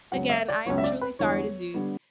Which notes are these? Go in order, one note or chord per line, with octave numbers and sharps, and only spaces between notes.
C#2 C#3 F#3 B3 F#5
E5
D5
C#2 C#3 F#3 B3 C#5
E5
D5
B4
E2 D3 G3 B3 C#5
D3 G3 B3